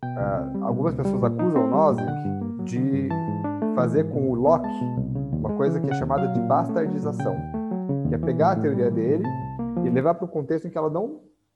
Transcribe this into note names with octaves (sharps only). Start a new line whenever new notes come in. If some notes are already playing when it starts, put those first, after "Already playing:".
B2 G5
C#2
C4
G3
B2
C#2
G3
A#2
D#4
C4
G3
A#2
G5
D3 F#5
G2
A#3
F#3
D3
G2
E3 A5
G#2
D4
A3
E3
G#2
B2
C2
B3
G#3 A5
B2
C2
C#3
D#2
G#3
E3
C#3
F#5
D#2
F#3 F5
A#2
C#4
A3
F#3
A#2
C#3 G5
D#2
A3
F#3
C#3
D#2
E3
A2
A2
G3
E3
A2
C3 A5
C2
A#3
F3